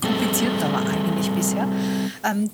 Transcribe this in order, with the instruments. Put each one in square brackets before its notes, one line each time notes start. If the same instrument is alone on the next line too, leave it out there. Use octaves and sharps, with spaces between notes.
[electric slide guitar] G3 C4 G#4 A4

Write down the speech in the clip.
komplizierter war eigentlich bisher. Ähm,